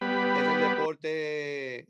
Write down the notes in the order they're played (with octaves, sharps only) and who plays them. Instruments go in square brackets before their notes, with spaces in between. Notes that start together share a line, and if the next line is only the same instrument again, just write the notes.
[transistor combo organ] G3 B3 B5